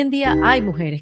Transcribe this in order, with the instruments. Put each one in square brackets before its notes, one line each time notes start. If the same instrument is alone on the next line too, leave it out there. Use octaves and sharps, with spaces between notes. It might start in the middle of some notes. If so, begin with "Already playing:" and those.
[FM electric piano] C2 C#3 D#4 G4 B4 B6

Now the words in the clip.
en día hay mujeres